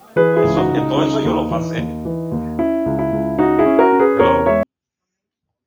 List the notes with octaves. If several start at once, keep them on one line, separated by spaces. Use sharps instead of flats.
E3 G#4 B4
E4 G#4
C#2
D#4 F#4
C#2
D#4
C#3 D#4
D#2
E3
D#2
E3
D#2
C#4 E4
C#2
E4
C#2
C#4 D#4 F#4
E4 G#4
C#4
F#4 A#4
C#4
G#4 B4
E2 A#4 C#5
G#3 C#5 E5